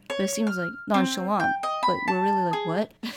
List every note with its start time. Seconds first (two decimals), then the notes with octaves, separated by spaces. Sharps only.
0.10 C#5
0.47 F6
0.94 C4
1.40 G5
1.63 D#5
1.83 B5
2.08 A5
2.53 G#4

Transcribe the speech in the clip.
But it seems like nonchalant, but we're really like, what?